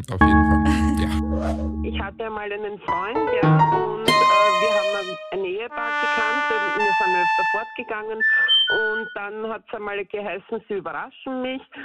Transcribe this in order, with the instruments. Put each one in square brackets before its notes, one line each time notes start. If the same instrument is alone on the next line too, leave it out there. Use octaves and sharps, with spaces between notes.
[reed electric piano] D2 A3 D#4 G#5 C#6 G#6
[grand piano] B5
A4
B4
D#3
A#5
F#4
[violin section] D#5 [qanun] C6
[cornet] D4
A5
[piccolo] A6
G7
F#6